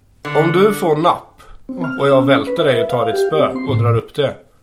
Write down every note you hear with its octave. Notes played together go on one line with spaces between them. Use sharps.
D3
C4
F6
E6
C#4
B4
E5
B4
F5
G4
C4
C6
A2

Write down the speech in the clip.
om du får napp Ja. och jag välter dig och tar ditt spö och drar upp det.